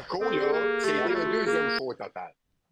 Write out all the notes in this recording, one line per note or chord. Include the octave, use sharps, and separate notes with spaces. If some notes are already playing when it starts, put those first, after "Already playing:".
C4 A4
G4
G#4
A#3
G#4
A3 G4
A#3 F4
A3
F#4
A#3 G#4